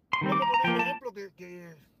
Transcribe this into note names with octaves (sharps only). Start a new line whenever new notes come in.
C6
D#3 G3 C4
D6
A#5
A#5
F3 A#3 G5
A5